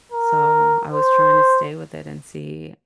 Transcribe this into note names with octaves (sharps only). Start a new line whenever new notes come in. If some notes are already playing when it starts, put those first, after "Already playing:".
A#4
C5